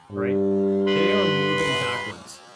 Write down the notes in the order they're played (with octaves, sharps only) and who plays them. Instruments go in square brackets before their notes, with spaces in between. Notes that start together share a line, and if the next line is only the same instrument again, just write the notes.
[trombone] G2
[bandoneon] B4 B5 C6